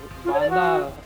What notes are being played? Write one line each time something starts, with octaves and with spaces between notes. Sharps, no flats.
F4
C#5
D5
F#4